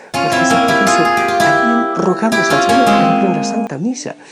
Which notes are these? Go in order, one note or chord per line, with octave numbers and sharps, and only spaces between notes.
C#4 F4
C4 E4
A#3 C#4
E4 G4
F4 G#4
G#4
G4
F4
E4 G4
E4 G4
C#4 F4
A#3 C#4
G#3 C4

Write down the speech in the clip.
cualquier sacrificio, también rogamos al Señor, por ejemplo en la Santa Misa,